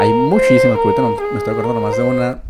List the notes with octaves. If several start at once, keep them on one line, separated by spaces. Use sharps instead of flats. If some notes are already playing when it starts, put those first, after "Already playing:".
Already playing: A#4
C5
A#4
G#4
A#4
C5